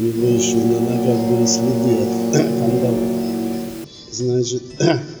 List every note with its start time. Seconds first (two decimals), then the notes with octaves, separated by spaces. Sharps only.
0.16 A#2 F#3
2.81 E4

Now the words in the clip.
него еще на ногах были следы от кандалов. Значит,